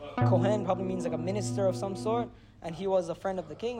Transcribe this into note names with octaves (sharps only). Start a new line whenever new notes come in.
A#2 B3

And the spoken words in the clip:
Kohen, probably means like a minister of some sort and he was a friend of the king.